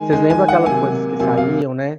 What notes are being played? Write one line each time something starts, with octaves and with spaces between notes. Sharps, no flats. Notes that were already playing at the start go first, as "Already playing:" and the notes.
Already playing: D#3 G#3 G#5
D#3 G#3 G#5
G#5
F#5
C3 F#3 A#3 G#5
C3 F#3 A#3 G#5
F5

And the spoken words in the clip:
Vocês lembram aquelas coisas que saíam, né?